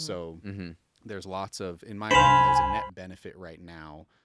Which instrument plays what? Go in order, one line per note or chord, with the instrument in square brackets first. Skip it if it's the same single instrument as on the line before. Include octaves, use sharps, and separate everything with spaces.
[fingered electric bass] C2 D4 [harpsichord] C5 F5 [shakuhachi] G#5 [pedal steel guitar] B5